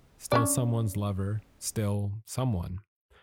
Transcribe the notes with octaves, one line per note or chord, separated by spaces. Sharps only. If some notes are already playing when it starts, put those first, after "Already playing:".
C#4 D4 D5